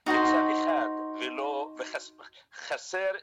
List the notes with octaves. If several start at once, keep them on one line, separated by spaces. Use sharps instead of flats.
D#4 F#4 C5 C6